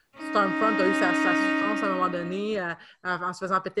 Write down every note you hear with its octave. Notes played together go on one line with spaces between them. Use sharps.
C#4 D#4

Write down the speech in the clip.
Stormfront a eu sa, sa souffrance à un moment donné euh, en se faisant péter